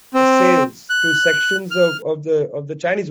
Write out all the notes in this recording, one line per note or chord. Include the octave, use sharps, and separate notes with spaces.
C4
F#6
F6